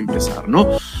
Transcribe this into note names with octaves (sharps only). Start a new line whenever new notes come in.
A2 E3 B3
A2 E3 C#4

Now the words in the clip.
empezar, ¿no?